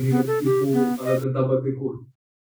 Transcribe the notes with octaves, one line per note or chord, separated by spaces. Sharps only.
B3
A4
G4
B3
D#5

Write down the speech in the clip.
nigga tipo, anda a tentar bater cor.